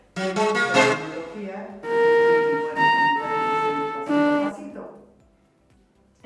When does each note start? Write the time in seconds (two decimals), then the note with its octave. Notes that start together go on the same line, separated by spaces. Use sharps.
0.16 F#3
0.36 G#3
0.55 A#3
0.74 B2 G#3 C5
1.88 A#4
2.77 A#5
3.20 A4
4.08 D4